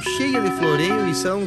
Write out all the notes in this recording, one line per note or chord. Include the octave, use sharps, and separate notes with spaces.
F#4
C#4
F#4
C#4